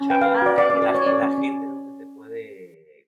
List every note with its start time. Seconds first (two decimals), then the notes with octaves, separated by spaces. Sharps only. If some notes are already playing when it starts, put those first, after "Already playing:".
Already playing: C#4
0.10 B4 G5
0.21 F5
0.26 B4
0.42 F#4 D5
0.58 B4 D5
0.70 D5
0.74 C#4
0.82 D5
0.90 F#4 C#5
1.06 C#4 D5
1.23 C#4
1.38 C#4